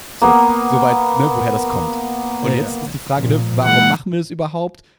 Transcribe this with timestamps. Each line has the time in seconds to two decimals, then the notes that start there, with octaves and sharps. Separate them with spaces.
0.22 A#3 B3
3.17 A#2 F3
3.65 E3 G#3 A#3 F#5